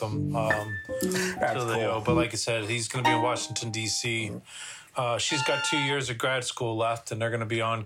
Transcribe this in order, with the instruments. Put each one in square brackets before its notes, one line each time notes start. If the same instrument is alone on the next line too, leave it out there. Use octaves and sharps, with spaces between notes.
[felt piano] G1
A6
C5
F#3
F#5
E2
[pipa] D#4 G5 A#5
[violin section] A5 [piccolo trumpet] F6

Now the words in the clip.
him. Um, they cool. But like I said, he's going to be in Washington D.C. Uh, she's got two years of grad school left, and they're going to be on